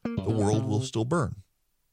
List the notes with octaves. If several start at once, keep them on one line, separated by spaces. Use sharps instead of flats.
A#3
F#2
B2
G3
C3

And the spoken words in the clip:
the world will still burn.